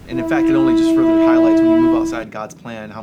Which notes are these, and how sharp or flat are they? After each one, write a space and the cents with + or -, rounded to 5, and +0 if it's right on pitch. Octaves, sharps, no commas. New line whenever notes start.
E4 -15